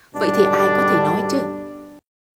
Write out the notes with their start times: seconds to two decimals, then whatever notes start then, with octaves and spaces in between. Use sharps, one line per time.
0.15 D2 G#2 B2 G3 D4